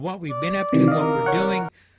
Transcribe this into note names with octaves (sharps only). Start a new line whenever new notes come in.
D5
C3 D#3 E3
D#5 F5
A#4
C#5 F#5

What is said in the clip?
What we've been up to, what we're doing,